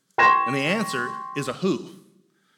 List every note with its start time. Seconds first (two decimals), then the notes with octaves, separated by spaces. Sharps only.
0.18 G5 C6 C#6 G#6 A#6 E7